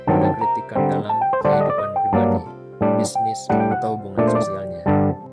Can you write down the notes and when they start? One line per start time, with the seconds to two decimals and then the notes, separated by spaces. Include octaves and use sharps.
0.07 G2 D#3 F#3 C4 A5
0.25 A5
0.41 A#5
0.76 D3 G3 C4
1.09 A5
1.21 G5
1.33 C5
1.45 D3 G3 D4 C5
1.53 F#5
1.61 D#5
1.70 D5
1.78 D#5
1.96 G5
2.13 G2 F#3 A#3 D4 A5
2.81 A2 G3 D4
3.15 G5
3.49 A2 G3 D4 F#5
3.60 G5
3.71 F#5
4.18 A#2 A3 D4 D5
4.28 C5
4.35 D5
4.86 G2 D3 G3 A5